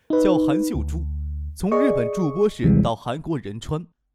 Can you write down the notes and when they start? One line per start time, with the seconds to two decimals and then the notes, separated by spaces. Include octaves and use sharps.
0.10 D#4 B4
0.75 D2
1.72 G#4 D5 D#5 C#6
2.63 A#1 D#2 C3 E3 G3 G#3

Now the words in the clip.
叫韩秀珠。从日本筑波市到韩国仁川，